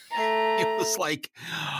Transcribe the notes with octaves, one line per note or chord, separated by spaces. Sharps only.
A3 A#5